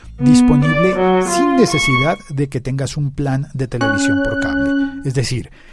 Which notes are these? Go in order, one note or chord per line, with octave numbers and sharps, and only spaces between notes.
B3
D5
F#3
F4
C#6
C#4 F#6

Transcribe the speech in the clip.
disponible sin necesidad de que tengas un plan de televisión por cable. Es decir,